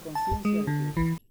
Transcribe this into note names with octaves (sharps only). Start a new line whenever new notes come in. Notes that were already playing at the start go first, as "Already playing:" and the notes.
A5
G#3
D3
E3